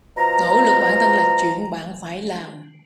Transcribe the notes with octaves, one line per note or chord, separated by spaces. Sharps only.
B2 F3 A#5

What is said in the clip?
Nỗ lực bản thân là chuyện bạn phải làm.